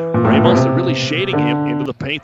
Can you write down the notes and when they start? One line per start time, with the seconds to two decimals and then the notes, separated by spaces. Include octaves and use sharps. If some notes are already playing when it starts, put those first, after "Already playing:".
Already playing: E3
0.14 A#2
0.25 A2
0.34 A#2
0.45 B2
0.54 C3
1.33 D3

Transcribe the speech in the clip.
Ramos, they're really shading him into the paint.